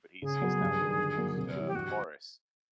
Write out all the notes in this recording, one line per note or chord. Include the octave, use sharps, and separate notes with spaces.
C#3 G#4
F#3 B3
G2
D#3 G3
D3
F#3 A#3
C3
E3 G3
G4
G2 F#4